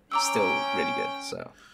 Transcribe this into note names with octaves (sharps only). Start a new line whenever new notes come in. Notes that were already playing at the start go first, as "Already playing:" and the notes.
C#4 G5 A#5 D6 E6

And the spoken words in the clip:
still really good. So,